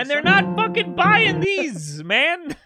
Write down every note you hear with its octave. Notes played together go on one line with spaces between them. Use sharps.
F#3
F3
F3
D#3